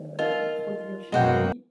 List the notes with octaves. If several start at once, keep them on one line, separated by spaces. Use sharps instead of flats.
D#4 F4 A#4 D#5
F#2 B2 F#3 G#3 A#3 B3 F#4 G5